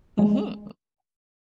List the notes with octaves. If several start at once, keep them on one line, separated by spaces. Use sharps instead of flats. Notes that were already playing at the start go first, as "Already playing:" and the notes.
G#3